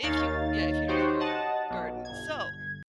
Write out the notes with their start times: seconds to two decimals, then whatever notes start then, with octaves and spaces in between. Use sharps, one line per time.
0.03 D#2 D#4 C#5 F5 A6
0.88 D#4 F#4 G4 C5 C#5
1.20 D#5 F#5 A5
1.70 B1
2.05 G1 G#6